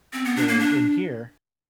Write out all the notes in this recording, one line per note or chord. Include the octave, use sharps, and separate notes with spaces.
C4
B3
D4
A#3
D4